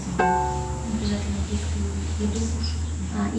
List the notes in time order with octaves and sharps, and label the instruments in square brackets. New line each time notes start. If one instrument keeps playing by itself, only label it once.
[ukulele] F#4 C5 F#5 A5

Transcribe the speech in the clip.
забыла, не обязательно есть еду, а,